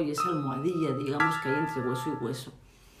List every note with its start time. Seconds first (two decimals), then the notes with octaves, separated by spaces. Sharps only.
0.18 D#6 E6
1.20 A5 D6 E6 F6 G#6 B6